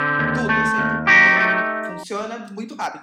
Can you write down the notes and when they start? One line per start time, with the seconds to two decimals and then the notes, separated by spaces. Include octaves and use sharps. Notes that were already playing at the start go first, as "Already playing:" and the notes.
Already playing: D3 C4
0.19 D#2
0.49 A3
0.78 D#2
1.07 F#3 D#4 G4
1.37 A3